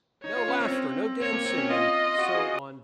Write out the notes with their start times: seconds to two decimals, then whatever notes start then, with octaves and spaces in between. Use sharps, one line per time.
0.24 D#4 C#5
0.37 F4
0.48 C#4
0.60 C4
0.72 C4
1.21 C4 C#5
1.33 A#3
1.45 C4
1.58 C#4
1.70 F4 D#5
2.19 F#4
2.35 G#4